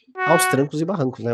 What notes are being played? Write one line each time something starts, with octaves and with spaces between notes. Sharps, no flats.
F#4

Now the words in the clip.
aos trancos e barrancos, né?